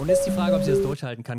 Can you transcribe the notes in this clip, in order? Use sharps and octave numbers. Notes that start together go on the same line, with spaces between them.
C#5
G3
C#5
G4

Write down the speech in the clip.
Und ist die Frage, ob sie das durchhalten kann.